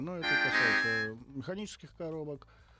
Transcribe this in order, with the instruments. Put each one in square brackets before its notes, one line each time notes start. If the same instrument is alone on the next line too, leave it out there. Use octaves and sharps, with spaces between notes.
[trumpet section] G#3 D4 F4 G5
G#3 C4 D#4 G4 G#5
C4